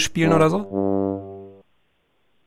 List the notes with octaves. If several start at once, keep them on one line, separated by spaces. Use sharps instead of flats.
G2
G2